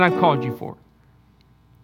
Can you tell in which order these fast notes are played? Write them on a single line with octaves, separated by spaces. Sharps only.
F#4 D4 A#3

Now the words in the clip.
I've called you for.